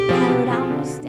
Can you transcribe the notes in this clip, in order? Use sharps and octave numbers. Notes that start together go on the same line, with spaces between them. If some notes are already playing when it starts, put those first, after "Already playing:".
Already playing: G4
F3 C4 F4 G#4
C3
F3 C4 F4 G#4
D3